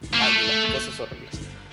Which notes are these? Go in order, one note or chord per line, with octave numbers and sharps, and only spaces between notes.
A#3
A3